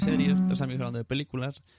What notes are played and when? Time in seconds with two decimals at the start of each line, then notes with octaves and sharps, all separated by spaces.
0.02 G3
0.09 C4
0.16 F#3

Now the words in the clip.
series, tres amigos hablando de películas,